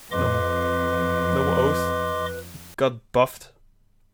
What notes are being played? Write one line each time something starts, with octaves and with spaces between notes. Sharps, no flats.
F2 B4 D#5 C6 D6